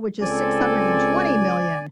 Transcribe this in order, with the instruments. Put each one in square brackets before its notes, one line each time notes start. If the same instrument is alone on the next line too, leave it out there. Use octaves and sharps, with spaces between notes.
[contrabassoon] C#2 [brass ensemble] C4 A4 [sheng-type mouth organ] D5 G#5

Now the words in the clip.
which is 620 million.